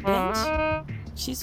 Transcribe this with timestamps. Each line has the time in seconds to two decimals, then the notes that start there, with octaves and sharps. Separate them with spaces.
0.05 G3
0.17 F#3
0.30 A3
0.44 D#4
0.58 D#4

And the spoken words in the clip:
bench, she's